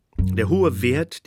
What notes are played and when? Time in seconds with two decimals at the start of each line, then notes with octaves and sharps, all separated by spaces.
0.19 F#2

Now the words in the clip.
Der hohe Wert